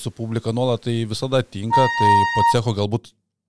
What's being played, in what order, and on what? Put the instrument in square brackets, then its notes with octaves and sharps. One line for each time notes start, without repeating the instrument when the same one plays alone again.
[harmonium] A#5